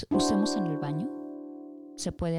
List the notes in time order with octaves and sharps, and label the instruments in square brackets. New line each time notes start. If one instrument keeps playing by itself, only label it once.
[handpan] D4 E4 F#4 C5